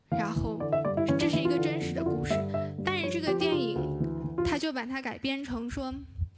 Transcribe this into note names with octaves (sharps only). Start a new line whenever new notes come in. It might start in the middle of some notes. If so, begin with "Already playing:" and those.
E3 F5
E3
D3 D5
E5
G2 D5
E4
E3 C#4
D4
E3 E4
F4
D3
F2
E4
D3 F4
G2 E5
D3 E5
G2
F3 C#5
F3 G4
G4
C#3 F4
D2
E3
E3
F4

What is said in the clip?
然后这是一个真实的故事，但是这个电影，他就把它改编成说。